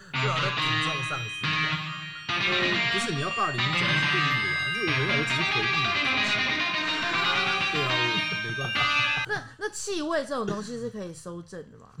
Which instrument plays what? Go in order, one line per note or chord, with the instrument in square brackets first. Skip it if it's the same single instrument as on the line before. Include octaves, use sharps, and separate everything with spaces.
[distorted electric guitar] C3 [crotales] D6
[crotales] D#7
[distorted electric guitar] D3
[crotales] G#6
[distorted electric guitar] D#3 [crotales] G7
[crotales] D6
D#7
G#6
G7
D#7
[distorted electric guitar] D#3 [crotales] G#6
[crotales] G#6
G7
D6
A#6
F6
[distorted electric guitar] F3 [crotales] D#7
[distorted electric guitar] G3
[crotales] D6
[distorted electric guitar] G3
[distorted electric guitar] G#3 [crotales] A#6
[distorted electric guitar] A#3 [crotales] D6
[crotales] A#6
F6
D6
D6
A#6
[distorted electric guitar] G3 [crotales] D#6
[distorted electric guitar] F3 [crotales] C7
[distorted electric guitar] D#3 [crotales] G6
[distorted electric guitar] D3 [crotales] F7
[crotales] D#6
C7
G#6
F7
D7
[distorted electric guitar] C3 [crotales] G#6
[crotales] G#6
[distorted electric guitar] A#3
[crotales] F7
[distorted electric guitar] D#4 [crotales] D#6
[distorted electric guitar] G4
[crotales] D#7
[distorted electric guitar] G#4
[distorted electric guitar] G4 [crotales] G#6
[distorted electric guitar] G4 [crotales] G7
[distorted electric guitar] F4
[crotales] D#6
[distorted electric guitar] D4
[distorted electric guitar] C4 [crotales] D#7
[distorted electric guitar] G#3 [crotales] G6
[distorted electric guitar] G#3
[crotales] D7
[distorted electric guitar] C4
[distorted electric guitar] D#4 [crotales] A#6
[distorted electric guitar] F4 [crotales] F7
[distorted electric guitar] D#4 [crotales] G6
[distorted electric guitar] D#4 [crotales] D7
[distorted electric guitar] F4 [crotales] G#6
[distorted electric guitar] G4
[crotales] G7
[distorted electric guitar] G#4
[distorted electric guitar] G4 [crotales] D#7
[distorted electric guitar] G4 [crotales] G#6
[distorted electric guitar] G4 [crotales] G#6
[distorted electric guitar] F4 [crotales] G7
[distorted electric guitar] D#4 [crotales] G6
[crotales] F7
D7
G6
G6
F7
[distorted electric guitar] D4 [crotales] D#6
[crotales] D#7
G#6